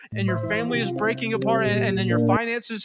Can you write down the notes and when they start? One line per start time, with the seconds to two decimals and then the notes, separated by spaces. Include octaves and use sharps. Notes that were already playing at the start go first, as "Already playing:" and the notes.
0.12 A2
0.28 C5 E5
0.43 E3
0.69 G4
0.74 C3
0.83 F4
0.96 C4 E4
1.04 C3
1.34 G3
1.42 C4
1.66 A#2
1.95 A#2
2.10 A#3 D4